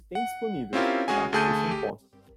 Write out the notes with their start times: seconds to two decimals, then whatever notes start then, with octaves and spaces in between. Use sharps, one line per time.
0.15 F#5
0.73 C4 C#4 E4 F4 G4 A#4
1.08 G#3 C#4 F#4 G#4 G#5
1.33 D2 A3 G#4 A5 G6 D#7
1.71 G4